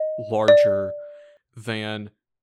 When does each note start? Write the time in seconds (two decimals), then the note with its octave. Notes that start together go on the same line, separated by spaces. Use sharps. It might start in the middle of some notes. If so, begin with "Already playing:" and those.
Already playing: D#5
0.48 D5